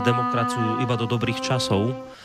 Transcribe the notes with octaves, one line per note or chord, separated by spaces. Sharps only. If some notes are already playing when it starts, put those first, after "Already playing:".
Already playing: B3
C4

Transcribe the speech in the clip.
demokraciu iba do dobrých časov.